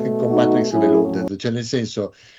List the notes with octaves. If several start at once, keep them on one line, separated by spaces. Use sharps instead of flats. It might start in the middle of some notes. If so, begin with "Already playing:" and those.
Already playing: B2 A3
D#4 F#4
A2 F#3 C#4 E4 G#4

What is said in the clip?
con Matrix Reloaded, cioè nel senso